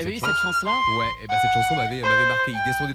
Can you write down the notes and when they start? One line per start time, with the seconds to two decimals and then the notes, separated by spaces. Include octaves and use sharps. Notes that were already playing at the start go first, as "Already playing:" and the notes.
0.24 F6
0.66 C6
1.29 F#5
2.03 C5
2.54 G5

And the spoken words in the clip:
avez eu cette cette chance. chance-là Ouais, et bah cette chanson m'avait m'avait marqué. Il descendait